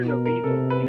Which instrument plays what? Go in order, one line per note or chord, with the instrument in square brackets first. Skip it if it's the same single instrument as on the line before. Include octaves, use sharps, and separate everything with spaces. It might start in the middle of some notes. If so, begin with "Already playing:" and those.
Already playing: [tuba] B2
[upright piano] A#4
A#4
[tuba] C3 [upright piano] A4
[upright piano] B4